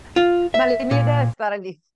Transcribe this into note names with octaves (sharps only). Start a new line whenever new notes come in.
F4
E5
A#2